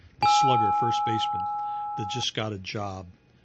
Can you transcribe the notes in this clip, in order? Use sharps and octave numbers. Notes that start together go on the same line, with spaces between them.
G#5 E6